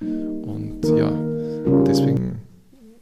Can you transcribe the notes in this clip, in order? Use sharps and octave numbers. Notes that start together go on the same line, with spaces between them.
G3 A#3 D#4
D#3 A#3 D#4 A#4
C#3 G3 C#4 F4 A#4